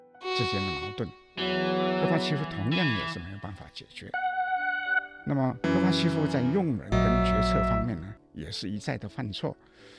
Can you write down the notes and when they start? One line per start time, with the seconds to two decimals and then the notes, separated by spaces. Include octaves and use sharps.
0.23 F#4
1.39 E2 E3 F#3
2.72 E3
4.14 F#5
5.64 F#2 E3
6.92 A#1 F#3 D#5 E5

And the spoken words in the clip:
之间的矛盾，戈巴契夫同样也是没有办法解决。那么，戈巴契夫在用人跟决策方面呢，也是一再的犯错。